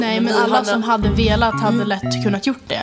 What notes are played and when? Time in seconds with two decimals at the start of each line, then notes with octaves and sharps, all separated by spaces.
0.25 G#4 A4
1.02 A#1 D#2 C3 G3
1.51 C#3 C#6 F6
2.03 B2 E5